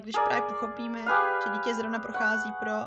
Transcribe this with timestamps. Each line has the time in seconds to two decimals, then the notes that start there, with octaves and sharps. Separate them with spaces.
0.14 G#4 A#4 D5
1.06 G4 G#4 B4 F5
2.14 F#5 C#6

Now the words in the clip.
když právě pochopíme, že dítě zrovna prochází pro